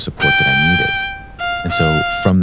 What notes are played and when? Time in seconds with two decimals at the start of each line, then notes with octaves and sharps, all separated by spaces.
0.20 G5
1.39 F5
1.69 F5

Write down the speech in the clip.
support that I needed. And so from